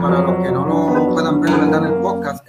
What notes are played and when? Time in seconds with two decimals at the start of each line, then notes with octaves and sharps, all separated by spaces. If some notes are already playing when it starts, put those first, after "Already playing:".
Already playing: F2
0.09 F#3
0.28 F#3
0.48 F#3
0.68 D4
0.88 B3
1.07 F#3
1.27 D3
1.47 F#2 E3
1.67 A#3
1.86 A#3
2.06 A#3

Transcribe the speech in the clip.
para los que no lo puedan ver, ¿verdad? En el podcast.